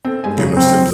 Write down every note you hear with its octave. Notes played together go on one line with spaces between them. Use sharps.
C4 A4
G2 G#3 G#5
F#1 C#3 F#3
C4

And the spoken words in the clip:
porque nós temos